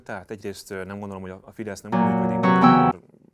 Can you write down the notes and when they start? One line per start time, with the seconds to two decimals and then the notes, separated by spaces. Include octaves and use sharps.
1.92 A#2 F#3
2.43 C3 F#3 C4 B4 C#5 C#6
2.61 E2 C#3 E3 B3 G5 E6